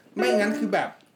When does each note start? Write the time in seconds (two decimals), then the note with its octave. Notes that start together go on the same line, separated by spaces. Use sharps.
0.19 F#4
0.30 D#5
0.40 D4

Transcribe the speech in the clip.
ไม่งั้นคือแบบ